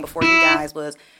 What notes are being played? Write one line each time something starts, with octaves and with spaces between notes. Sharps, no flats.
E4